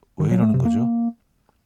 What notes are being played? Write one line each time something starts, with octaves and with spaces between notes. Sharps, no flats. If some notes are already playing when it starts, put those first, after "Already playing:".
D#3
F#3
A3
C3
A#3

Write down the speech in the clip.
왜 이러는 거죠?